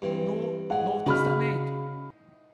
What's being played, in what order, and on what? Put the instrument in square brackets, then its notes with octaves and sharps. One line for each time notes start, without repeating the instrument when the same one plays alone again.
[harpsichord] G2 E3 C4
[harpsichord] G#2 G#4 [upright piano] F#5
[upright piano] C#3 B5 F6 [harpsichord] D4 D#4 F#4